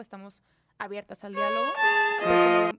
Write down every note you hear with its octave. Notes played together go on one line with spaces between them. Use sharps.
C#5
G#4 A5
F3 D#5